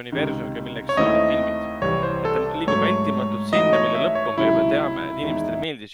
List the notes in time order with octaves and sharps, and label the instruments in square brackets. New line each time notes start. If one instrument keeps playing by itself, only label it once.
[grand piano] C#2 C3 D#3
[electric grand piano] C#5
[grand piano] D#2 D#3 A3 C4 E4 [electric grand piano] D#5
[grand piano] C2 C3 E3 [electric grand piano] C#5
[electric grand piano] C5
A4
[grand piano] G#2 F#3 A3 [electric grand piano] C#5
[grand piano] E3 A3 D#4 F#4 [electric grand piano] D#5
[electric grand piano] C#5
E5
C#5
[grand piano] C#2 C3 D#3 F#3 [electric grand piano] E4
[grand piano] E2 D#3 G#3 D#4